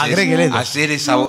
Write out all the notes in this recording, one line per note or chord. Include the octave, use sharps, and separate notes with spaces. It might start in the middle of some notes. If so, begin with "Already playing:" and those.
D4
C4
D4